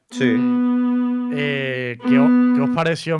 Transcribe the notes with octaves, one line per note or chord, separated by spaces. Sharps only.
B3
B3